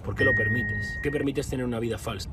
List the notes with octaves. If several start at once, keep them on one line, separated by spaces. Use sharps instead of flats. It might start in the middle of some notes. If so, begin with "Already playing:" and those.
G#2 A#6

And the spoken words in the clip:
¿Por qué lo permites? ¿Por qué permites tener una vida falsa?